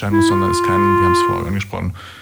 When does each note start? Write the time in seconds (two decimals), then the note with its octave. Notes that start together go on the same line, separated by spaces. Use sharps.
0.12 E4
0.31 F4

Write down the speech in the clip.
sein muss, sondern es kann, wir haben es vorher angesprochen,